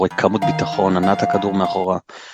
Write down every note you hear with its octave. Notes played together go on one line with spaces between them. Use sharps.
F2
D#3 F5
D#3
F2 F5
F2
F5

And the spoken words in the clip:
רואה כמות ביטחון, ענת הכדור מאחורה,